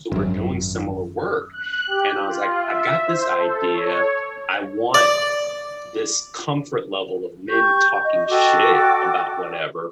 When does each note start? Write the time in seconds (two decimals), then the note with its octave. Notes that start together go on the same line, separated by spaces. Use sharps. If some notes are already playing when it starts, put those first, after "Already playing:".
0.11 G#1 F#2
1.52 F#6
1.87 G4
2.22 F4
2.62 E5
3.05 C5
3.38 A4
3.74 C#5
4.94 D5
7.49 G4 C#6 G6
8.04 D#5
8.30 F#4 A4 G5 D6